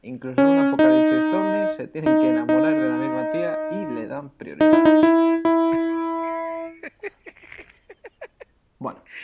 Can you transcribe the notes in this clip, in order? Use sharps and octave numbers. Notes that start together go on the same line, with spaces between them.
C#4
D#4
D#4
D#4
D#4
E4
D#4
E4
E4